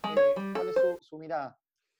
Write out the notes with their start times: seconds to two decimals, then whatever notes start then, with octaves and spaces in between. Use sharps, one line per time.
0.04 G#3
0.17 C#5
0.36 G3
0.55 A4
0.76 C5